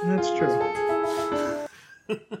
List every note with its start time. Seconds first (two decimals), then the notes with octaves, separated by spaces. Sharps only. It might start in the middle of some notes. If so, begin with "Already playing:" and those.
Already playing: G#4
0.18 F4
0.39 G#4
0.61 A4
0.75 G#4
0.89 E4
1.03 E4
1.17 E4
1.32 D4
1.46 D4